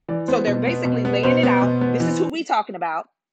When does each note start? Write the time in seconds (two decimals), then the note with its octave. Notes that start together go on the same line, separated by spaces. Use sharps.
0.09 E3 D5
0.28 B3 C5
0.47 B2
0.67 B3
0.85 B2
1.05 B3
1.23 B2 C5
1.43 B3
1.62 B2
1.81 B3
2.00 E3